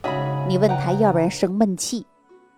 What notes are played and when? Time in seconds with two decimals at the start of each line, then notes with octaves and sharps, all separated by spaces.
0.04 G#2 C#3 C#4 F#4 G#4 E5 B5
0.69 B4 F#5 G5 A#5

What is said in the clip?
你问他，要不然生闷气，